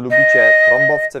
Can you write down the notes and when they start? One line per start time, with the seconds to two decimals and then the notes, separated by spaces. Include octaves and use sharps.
0.10 D#5